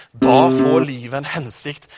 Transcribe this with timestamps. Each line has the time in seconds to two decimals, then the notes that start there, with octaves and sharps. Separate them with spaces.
0.22 C3
0.59 C3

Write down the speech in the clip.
Da får livet en hensikt.